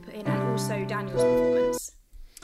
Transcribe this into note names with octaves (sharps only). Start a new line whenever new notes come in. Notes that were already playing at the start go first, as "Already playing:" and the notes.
Already playing: F3
C3 G3 D4
B2 B3 E4 B4